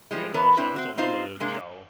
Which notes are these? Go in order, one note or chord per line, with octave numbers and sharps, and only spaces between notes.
F3 G3 G#3
E3 B3 A#4 B4
C4 D4 E4 B4
C4 F#4
C4 D#4 F4 C5
C3 G#3 A#3 D4